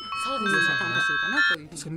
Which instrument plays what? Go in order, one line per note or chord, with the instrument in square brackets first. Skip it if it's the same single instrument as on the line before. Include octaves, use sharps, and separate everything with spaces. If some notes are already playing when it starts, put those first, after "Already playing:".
Already playing: [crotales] E6
C#6
G6
C#6 G#6
G6
G#6
F6 A6